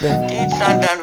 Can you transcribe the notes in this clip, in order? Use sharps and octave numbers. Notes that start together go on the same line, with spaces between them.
B2 F#3 D#5 F#5
D3 F#3 F#5
G#5
B2 F#3 D#5 F#5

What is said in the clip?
det. Tidsandan